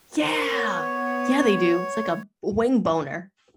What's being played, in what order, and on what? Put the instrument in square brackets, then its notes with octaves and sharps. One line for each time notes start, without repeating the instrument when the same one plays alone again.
[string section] A#4 C5
[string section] B3 [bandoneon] C#5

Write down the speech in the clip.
Yeah. Yeah, they do. It's like a wing boner.